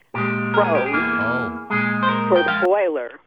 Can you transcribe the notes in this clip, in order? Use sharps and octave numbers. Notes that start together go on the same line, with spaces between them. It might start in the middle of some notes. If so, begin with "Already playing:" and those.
A#2 G#3 G4
A#4
G#4
G4
G#4
E2 E3 A#3
A#2 G#3 G#4
C5
A#4
G5
F3 G#3 F5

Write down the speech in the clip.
froze. Oh. For the boiler.